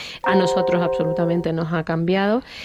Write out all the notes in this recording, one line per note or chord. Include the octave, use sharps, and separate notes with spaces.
G4 C5 F#5 A#5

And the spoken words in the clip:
a nosotros absolutamente nos ha cambiado